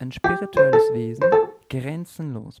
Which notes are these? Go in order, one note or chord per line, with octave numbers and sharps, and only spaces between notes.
G4
C5
A4
C5
A4